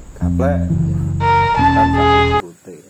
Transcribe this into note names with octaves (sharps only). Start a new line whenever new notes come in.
F2
F#1 E3
A#4
E1 C4 C#4 A5
G#4